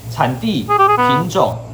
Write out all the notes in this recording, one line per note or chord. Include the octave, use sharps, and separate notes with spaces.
G#4
G4
G#4
B3